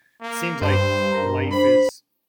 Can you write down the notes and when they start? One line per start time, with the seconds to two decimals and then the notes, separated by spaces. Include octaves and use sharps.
0.21 A#3
0.62 G2 C5
1.11 A#4 A#5
1.51 D4 C5 B5